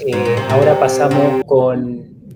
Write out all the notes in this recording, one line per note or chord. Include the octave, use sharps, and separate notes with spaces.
G#2
A#2
C3
A#2
C3
C3